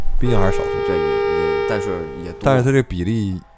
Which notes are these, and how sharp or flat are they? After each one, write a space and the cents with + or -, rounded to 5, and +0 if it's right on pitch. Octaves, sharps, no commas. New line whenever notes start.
G4 +45 A#4 -20